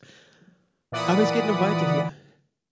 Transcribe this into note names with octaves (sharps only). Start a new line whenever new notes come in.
A#2 E3 D5 F#5 B5 D#6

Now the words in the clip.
Aber es geht noch weiter hier.